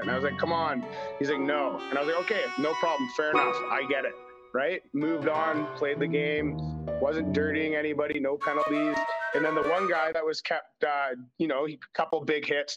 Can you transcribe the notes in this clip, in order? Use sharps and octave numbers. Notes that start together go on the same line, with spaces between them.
F#2 C#3 G3 C#6 A#6 E7 F#7
E5 F#5
G#4 A4 D5 A#5
C#5 A5
B3 C#4 F4 A#5 D#6
G4
F#4
B5
F#4 B4 C#6 D#6
D4
F#3 G3 A3
A3 C4 D4 E4
C3 G4 A4
E3
D#2
D5
F#2
A4
C#6
D#5
E5
A#5
E5
G6
B4
C#6
D5
D#6
E5